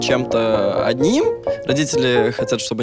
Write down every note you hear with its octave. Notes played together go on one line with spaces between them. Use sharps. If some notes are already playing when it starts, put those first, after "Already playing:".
Already playing: A#1 A#2
C#5
C#5
C5
C5
A#4
A#4
C#5
C#5
A#4
G#4
C5